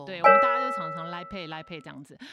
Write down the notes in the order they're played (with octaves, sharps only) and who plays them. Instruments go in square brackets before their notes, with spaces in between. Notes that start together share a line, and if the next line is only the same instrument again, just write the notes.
[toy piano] A#4 C#5 G#5 [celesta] E6 B6 E7